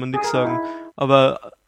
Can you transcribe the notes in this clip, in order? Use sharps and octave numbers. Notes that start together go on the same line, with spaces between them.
G#4
A#4
D#4
E4